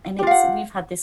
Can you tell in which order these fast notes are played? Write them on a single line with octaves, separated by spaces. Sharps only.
G4 F4 F5 F#5